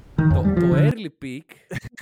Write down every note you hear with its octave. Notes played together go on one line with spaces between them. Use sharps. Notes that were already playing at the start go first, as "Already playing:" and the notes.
D#3
F2
G3
F3
D3